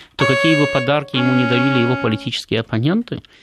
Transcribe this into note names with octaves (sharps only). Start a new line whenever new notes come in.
C#5
C#4